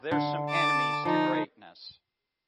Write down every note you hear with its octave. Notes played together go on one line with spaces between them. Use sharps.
D3
A5 D6
F3 D#4